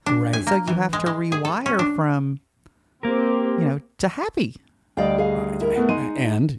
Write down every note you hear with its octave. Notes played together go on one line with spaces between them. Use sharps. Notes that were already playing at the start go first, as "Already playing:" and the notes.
D4
G#5
A#3
E3
G#3
G#3
G#4
A4
C#4
D4
A#3 C4 G4 A#4
D2 G3 D5 D#5 F5 G5
G#4 F5
E4 A#4
A3 B3 F#5
G#3 D#4 D#7